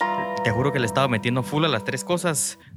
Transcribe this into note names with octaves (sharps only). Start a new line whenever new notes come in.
E3 G3 F4 A#5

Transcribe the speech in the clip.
te juro que le he estado metiendo full a las tres cosas.